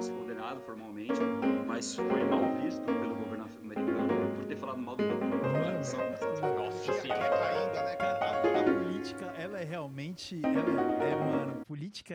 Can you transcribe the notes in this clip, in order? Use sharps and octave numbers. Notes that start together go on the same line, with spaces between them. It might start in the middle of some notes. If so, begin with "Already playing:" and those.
Already playing: F#3 A#3
A#3 C#4
A#3 C#4
G#3 C4
F#3 A#3
G#3 C4
A#3 C#4
C4 D#4
C4 D#4
A#3 C#4
G#3 C4
C#4 F4
G#3 C4
F#3 A#3
G#3
G#3
F#3 A#3
G#3 C4
A#3 C#4
G#4 C5
C5 D#5
C5 D#5
A#4 C#5
F#4 A#4
G#4 C5
D#5 F#5
C#5 F5
C5 D#5
C#5 F5
A#4 C#5
C#5 F5
C#5 F5
D#5 F#5
C#5 F5
F4 G#4
D#4 F#4
C#4 F4
C4 D#4
A#3 C#4
C#4 F4
D#4 F#4
D#4 F#4
F#4 A#4
D#4 F#4
C4 D#4
A#3 C#4